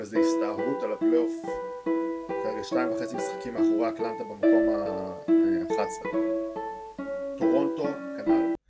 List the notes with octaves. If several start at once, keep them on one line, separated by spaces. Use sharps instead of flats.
E4 B4
G4 B4
E4
G4 B4
E4 B4
G4 B4
E4 C#5
G4 B4
E4
A4
E4 D5
A4
E4
A4
B4
E4 C#5
A4
C#4
E4 G4 B4
C#4 D5
E4 G4 B4